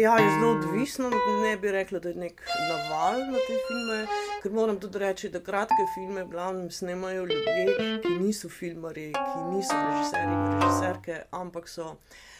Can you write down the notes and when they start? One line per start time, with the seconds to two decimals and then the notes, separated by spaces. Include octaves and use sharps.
0.18 D#3
1.12 B4
2.48 F5
3.00 F#5
3.31 C5
3.67 F6
4.07 G#4
5.71 A5
7.30 A4
7.47 E5
7.67 B4
7.79 A3
8.05 F4
9.14 C4 C#4
9.70 A#3 D4 D#4
10.14 G2 G#5
10.61 F#3 C4 D#4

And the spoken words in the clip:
Ja, je zelo odvisno. Ne bi rekla, da je nek naval na te filme, ker moram tudi reči, da kratke filme v glavnem snemajo ljudje, ki niso filmarji, ki niso režiserji in režiserke, ampak so